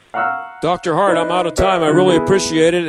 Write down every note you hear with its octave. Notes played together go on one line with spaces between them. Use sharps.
F5 F#5 A#5 C#6 E6 F6
D#4 E4 B4 C5 D5
G4 A#4 C#5 E5
D3 F#3 F4 F#4 D6
B3 E4 G#4 A#4